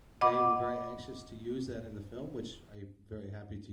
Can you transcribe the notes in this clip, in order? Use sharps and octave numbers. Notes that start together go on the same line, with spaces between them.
D#5 F#5 B5 D6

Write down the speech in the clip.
they were very anxious to use that in the film, which I'm very happy to